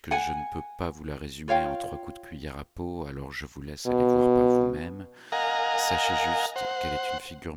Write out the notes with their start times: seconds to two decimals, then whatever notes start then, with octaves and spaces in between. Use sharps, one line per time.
0.11 F#5 G#5
1.48 F4 C#5 F5 G5
3.86 B2
5.32 A#4 D#5 F5 F#5 G#5 A#5
6.56 C5 F#5